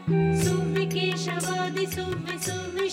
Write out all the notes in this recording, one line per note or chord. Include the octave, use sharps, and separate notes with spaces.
E3 G4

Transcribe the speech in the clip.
सुविकेशवादि सुवि सुवि